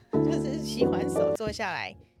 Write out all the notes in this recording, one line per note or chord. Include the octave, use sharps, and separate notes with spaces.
D2 D3 A3 E4 A4
F#2 E3 D4 F#4 B4
A4 D5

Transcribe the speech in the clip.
就是洗完手坐下来，